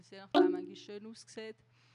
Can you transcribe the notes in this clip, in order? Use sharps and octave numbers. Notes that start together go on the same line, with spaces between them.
D4 F4 F#4